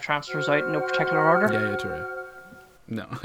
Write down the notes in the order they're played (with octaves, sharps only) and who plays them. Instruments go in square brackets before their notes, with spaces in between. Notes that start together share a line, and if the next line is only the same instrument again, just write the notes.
[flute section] F#4 C5 F#5 F6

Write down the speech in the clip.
transfers out in no particular order. Yeah, yeah, Toure. No.